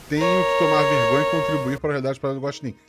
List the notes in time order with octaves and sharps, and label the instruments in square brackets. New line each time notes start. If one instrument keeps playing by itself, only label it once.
[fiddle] A#4 C#5